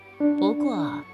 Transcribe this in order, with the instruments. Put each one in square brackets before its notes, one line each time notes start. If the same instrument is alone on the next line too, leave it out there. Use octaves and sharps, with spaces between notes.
[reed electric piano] D4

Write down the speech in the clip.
不过